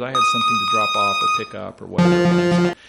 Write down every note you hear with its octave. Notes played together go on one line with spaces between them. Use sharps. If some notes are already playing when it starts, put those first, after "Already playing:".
D#6
F3